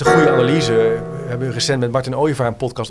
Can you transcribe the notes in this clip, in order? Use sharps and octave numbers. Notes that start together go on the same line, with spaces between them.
A1 C#4 D4 F#4 A#4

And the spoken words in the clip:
een goede analyse. We hebben recent met Martin Ooyevaar een podcast